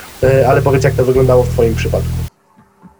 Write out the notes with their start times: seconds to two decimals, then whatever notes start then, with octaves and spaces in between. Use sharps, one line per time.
0.23 D1
1.15 E1